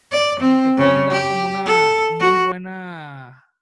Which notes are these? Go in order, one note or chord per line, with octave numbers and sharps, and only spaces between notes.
D5
C4
C#3
G4
A4
F#4